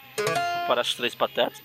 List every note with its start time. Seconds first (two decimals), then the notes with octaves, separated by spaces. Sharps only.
0.18 G#3
0.27 E3
0.35 F4